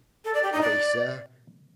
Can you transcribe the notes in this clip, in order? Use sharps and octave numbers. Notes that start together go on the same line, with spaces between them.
A4
D5
G4
D#4
D5